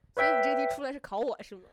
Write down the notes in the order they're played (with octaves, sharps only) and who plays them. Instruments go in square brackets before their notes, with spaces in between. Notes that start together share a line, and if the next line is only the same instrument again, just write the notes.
[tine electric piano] B4 C#5 E5 G5 B6